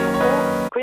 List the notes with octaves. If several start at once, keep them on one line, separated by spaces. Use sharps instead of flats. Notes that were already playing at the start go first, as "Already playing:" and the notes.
Already playing: F#2 D#3 A#3 C#4 A#4 C#5
C#5
B4 D#5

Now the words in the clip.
놓고 그